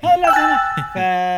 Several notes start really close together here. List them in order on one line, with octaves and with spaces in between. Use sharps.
G5 E6 F#6 G#5 A6